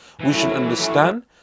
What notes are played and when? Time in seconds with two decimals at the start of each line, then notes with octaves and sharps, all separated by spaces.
0.20 E3
0.31 A2 F#3 A3 C#4 E4
0.47 F#3
0.63 E3
0.78 A2 F#3 A3 C#4 E4
0.90 F#3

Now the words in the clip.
we should understand